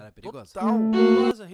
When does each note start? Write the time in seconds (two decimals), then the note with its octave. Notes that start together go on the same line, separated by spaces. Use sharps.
0.60 A3
0.94 A#3 F#4